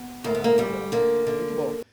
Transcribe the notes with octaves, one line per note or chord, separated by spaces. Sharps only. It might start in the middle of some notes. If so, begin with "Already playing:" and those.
Already playing: B3
D2 A#3
B3
A#3
D2 G3
D3 A#3
D3